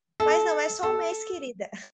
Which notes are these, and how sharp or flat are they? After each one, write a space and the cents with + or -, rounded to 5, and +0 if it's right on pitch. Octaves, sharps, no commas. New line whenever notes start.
A4 -25
A4 -10